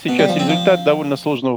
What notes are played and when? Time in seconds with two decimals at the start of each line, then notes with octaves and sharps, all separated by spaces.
0.09 B2
0.19 G3
0.29 F3
0.39 C4
0.49 F3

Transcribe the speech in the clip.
сейчас результат довольно сложного